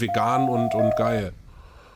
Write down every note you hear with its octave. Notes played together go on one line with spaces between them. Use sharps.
F5
F#5
E5
E5
D#5